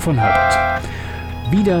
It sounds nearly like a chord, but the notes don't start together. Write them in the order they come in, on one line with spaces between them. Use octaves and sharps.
G5 F5 E5 D6 C5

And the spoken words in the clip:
von Herbert. Wieder